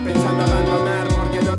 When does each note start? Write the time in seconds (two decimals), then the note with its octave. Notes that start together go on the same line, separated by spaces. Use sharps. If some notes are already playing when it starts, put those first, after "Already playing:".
Already playing: B3 D4 A#4
0.09 F3
0.15 F#4
0.28 D4
0.40 F#4
0.47 F3
0.66 D4 F#4
0.85 D4
1.05 F#3
1.25 F#3
1.33 F#4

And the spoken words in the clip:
pensando abandonar porque no